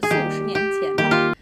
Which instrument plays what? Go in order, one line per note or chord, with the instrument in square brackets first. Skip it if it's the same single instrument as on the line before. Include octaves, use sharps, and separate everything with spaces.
[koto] G#4
[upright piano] D#3 G3 A#3 [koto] G4
[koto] G4
[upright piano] D#3 G3 A#3 [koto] G4
[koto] F4